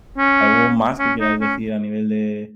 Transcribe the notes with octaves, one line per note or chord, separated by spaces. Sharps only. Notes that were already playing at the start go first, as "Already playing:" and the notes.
C#4
C#4
D#4
C#4